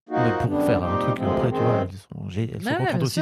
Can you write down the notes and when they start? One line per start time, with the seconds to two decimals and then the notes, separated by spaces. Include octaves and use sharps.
0.09 F3 A#3 D#4 F#4
0.44 F#2 D3 G3 B3 D4
0.78 A#2 G3 C4 D#4 G4
1.12 D2 C3 F3 G#3 C4
1.47 F#2 D#3 G#3 C4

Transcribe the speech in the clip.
Mais pour faire un truc après, tu vois, elles sont, elles sont Ouais, contentes aussi